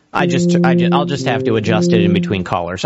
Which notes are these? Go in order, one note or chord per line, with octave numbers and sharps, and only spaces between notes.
F3
C3
F3